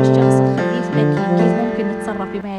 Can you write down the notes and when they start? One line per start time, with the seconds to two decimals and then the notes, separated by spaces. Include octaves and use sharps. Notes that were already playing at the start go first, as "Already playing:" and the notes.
Already playing: C3 G3 A3
0.22 G3
0.57 F3
0.93 D3 F3
1.17 G3
1.28 F3
1.39 A3